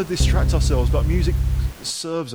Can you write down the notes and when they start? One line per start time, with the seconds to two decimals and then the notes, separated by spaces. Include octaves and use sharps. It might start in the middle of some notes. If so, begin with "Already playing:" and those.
0.20 G1 C2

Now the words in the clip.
to distract ourselves, but music serves